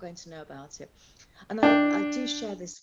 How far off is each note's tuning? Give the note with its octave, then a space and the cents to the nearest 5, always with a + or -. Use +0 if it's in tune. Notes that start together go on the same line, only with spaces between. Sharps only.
D4 +0 G5 +0